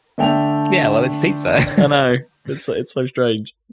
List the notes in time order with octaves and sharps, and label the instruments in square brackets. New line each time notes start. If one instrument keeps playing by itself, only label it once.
[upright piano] D3 A3 G5 F7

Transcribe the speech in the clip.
Yeah, well, it's pizza. I know it's it's so strange